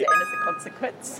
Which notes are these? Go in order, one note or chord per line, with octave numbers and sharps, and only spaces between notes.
D#6 G#6 D#7